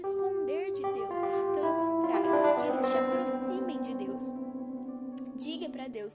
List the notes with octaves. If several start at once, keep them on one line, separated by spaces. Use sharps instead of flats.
G4
G4
F4
G4
E4
F4
G4
E4
D4
D4
B3
C4
C4